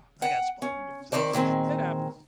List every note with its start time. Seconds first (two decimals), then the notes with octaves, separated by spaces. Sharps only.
0.22 F#5 G5
0.62 C#4
1.12 F2 D#3 C5 D5 A5
1.33 A#2 D#3 G#3 C4